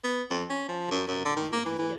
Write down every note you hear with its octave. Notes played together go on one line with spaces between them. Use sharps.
B3
F2
C#4
F3
F#2
F#2
D3
D#3
A#3
E3
E3